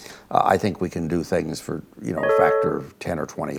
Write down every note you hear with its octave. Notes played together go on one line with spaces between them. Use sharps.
D#5
C#5
A4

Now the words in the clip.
I think we can do things for you know a factor of 10 or 20